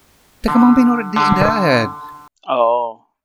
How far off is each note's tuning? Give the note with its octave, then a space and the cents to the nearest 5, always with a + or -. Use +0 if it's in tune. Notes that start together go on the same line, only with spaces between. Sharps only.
D3 +15
D3 +10